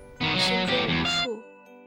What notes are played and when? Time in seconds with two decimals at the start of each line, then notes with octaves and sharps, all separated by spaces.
0.21 D#3 B3
0.35 F#3 D#4
0.47 F#3
0.68 A2 G4
0.88 E2
1.05 F5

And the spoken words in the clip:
心中无数，